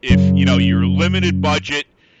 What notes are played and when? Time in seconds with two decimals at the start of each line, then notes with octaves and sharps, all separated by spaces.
0.10 F#2 C#3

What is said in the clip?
if you know your limited budget,